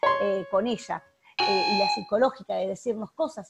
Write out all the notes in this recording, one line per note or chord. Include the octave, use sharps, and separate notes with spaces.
C#5 C6
F#4 G5 G#5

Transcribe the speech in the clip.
eh, con ella y la psicológica de decirnos cosas.